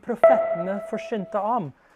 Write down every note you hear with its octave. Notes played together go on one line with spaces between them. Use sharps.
E5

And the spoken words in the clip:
profetene forsynte om,